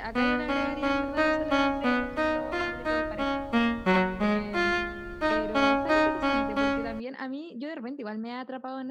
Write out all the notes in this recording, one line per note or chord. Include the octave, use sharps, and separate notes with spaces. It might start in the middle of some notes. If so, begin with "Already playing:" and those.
B3
C#4
C#4
D#4
C#4
B3
D#4
F4
D#4
C#4
A#3
F#3
G#3
F4
D#4
C#4
D#4
C#4
C#4